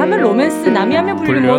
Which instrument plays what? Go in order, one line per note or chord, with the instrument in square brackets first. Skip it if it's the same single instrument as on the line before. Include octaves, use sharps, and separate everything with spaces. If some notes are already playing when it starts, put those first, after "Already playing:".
Already playing: [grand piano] F#3 C4
A#3
D#4
F#3
G2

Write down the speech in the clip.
하면 로맨스, 남이 하면 불륜, 뭐